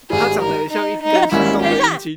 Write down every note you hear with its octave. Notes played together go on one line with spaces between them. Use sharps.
G#1 G2 G3 G#4
A#4
D#4
D#4
G#1 G#2 G3 A#3 C#4 E4
G4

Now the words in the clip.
他长得也像一根行动的眼睛。